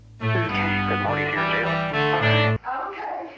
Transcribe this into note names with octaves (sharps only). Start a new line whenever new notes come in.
A2 A3
G2 B3
D3 D4
E3 G3
E3 G3
D3 A3
A2 D4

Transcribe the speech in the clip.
Okay. Because Marty's here in jail. All right. Okay.